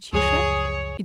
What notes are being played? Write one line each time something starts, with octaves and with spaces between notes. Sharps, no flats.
C#2 F#2 F3 G#4 C#5